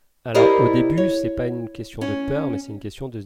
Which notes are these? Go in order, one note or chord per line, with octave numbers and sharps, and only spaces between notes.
E4 G4 A#4 C5 D5 D#5
C#5
C#4